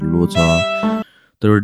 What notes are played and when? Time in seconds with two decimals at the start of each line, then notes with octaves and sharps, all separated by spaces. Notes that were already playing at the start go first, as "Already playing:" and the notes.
Already playing: G3
0.36 E5
0.83 A3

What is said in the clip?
लो छ तर